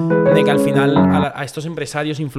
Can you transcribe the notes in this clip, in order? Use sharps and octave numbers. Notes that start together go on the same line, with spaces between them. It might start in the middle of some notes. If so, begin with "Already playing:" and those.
Already playing: E3
G#3 B4
C#5
G#3 B4
C#4
C#3
F#2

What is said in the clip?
de que al final a, la- a estos empresarios,